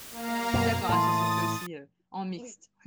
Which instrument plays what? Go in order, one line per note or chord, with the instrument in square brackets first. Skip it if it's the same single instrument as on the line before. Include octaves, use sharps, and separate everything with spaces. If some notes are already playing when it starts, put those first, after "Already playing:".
[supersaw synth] A#3 F5 A#5
[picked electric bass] F#2 B2
[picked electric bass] A2 E3 [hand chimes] A5 C6 [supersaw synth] D#6 A6